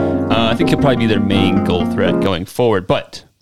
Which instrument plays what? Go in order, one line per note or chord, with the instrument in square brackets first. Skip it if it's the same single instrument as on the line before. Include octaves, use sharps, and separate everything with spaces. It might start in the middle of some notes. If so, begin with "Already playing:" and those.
Already playing: [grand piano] F#2 D#3 G#3 C#4 F4
[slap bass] C4
C4
A#3
A#3
[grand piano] D#2 D#3 F#3 [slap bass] C4
[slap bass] C4
A#3
A#3
[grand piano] F#2 F3 C4 [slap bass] A#3
[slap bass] G#3
A#3
[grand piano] C#3 F3 G#3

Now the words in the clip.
Uh, I think he'll probably be their main goal threat going forward, but